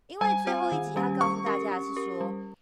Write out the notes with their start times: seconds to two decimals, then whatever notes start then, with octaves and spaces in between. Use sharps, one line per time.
0.21 G3 G#5
0.47 C4 F4 C5
0.72 D#3
0.96 G3 C#4 G4
1.21 G3 C#6
1.46 C#4 G4 A#4
1.72 C#4
1.96 G4 A#4
2.21 G3